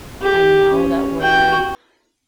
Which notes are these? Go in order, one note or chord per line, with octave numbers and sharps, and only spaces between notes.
G4
C#4
F#4 G5